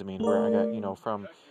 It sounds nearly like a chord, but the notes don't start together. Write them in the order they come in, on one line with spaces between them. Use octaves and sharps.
A3 A#4 D5